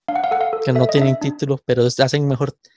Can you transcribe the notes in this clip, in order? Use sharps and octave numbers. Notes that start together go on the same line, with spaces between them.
D4 F5
F#5
F5
A4 F#5
F5
A4
A4 E5
D#5
D4 E5
D4